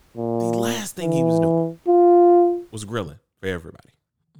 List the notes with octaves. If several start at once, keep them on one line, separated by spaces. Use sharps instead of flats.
A#2
E3
F4